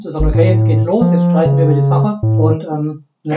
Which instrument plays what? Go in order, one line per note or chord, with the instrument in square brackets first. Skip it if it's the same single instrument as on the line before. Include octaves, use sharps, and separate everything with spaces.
[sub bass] G#1
A2
F3
C#3
A2